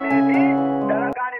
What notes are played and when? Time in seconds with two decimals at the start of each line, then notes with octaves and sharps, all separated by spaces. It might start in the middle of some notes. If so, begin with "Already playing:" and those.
Already playing: C#4 E4 E5 F#5
0.10 C#3 G#5
0.34 C#3 F#5
0.57 E3
0.81 G#3